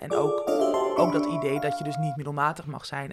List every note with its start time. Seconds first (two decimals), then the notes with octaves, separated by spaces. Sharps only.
0.10 F4 G#4 A4 D5 D6
0.47 D4 F4 A4 C#5 D#5 F5
0.60 F#4 G4 C5 E5
0.74 F#4 G4 E5 A5 C6
0.96 D4 E5 B5 C#6
1.56 F5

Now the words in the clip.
En ook, ook dat idee dat je dus niet middelmatig mag zijn.